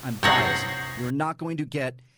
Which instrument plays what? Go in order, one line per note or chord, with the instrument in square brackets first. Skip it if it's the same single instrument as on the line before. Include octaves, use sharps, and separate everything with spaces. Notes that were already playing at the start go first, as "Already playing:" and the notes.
[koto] C3 C#5 F#5 [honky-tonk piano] G6 A#6 C7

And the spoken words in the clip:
I'm biased. You're not going to get